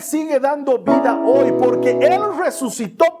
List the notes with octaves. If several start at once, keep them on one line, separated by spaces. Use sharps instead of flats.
C#4 E4 G#4 D5 A#5
B2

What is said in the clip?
sigue dando vida hoy. Porque Él resucitó